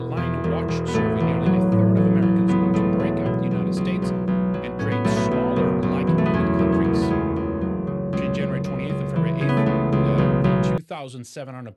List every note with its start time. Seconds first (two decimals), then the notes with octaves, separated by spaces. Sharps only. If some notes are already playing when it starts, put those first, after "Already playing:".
Already playing: E1 B2 F#4
0.17 E2
0.44 E1
0.68 E1
0.88 B3
0.94 A1 A3
1.20 A1
1.46 F#3
1.72 A2
1.97 A1
2.22 A1
2.48 C#2 B3
2.74 C#2 A3
3.00 F#3 A3
3.26 B2
3.51 C#2
3.77 C#2
4.02 B1
4.27 B1
4.54 F#3
4.79 A2 C#4
4.91 B3
5.04 B1 A3
5.16 B3
5.31 B1
5.56 F#1
5.83 F#1
6.07 E3
6.18 A3
6.25 B3
6.33 E2 C#4
6.59 F#1
6.72 C#4
6.84 F#1
6.93 A3
7.02 B3
7.10 C#2 C#4
7.36 C#2
7.61 F#3
7.87 C#3
8.13 C#2
8.39 C#2
8.64 C#2
8.89 C#2
9.16 E3
9.41 C#3 C#4
9.49 B3
9.57 A3
9.66 C#2 B3
9.92 C#2
10.18 B1
10.44 B1